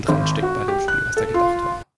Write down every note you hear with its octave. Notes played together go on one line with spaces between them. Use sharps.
G#1
F#4
G4
F#6
A4
F4